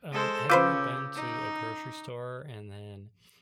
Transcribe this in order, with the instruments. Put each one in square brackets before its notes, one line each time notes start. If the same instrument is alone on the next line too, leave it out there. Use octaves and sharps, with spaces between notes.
[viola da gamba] G#3 A4 C5
[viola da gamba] C#3 C#4 [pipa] F4 B4 C5 [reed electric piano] D6 E6 G6
[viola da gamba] D#4